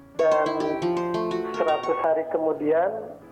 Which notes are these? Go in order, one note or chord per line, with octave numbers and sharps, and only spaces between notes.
C#5
C5
E4
G4
F3
C5
A3
F#4
A#4
A#5
C#6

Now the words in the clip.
Dan 100 hari kemudian